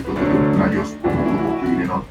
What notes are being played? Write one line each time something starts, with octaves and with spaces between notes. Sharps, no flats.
B3
D2 D3 F#3 A3 D4
A2 E3 D4 F#4
E4
F#4
E4
F#4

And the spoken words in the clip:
prototemplarios como grupos que vinieron